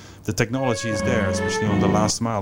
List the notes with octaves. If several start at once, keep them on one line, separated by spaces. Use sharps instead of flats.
C#5
F#2 G#3
A4
D#2 C3 F#3 G3 F#4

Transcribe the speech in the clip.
the technology is there, especially on the last mile.